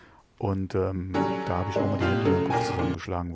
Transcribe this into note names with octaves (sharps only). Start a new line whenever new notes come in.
D3 F#3 G3 C#4
C3 G#3
B2 F4 G4
C#3 F#3 A3 A4
B1 A#2 A#4 G5 G#5
A#2 C#3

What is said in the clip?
Und ähm, da habe ich auch mal die Hände über den Kopf zusammengeschlagen.